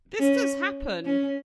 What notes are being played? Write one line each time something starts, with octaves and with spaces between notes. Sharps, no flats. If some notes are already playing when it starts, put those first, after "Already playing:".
C#4
C#4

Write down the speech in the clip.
This does happen.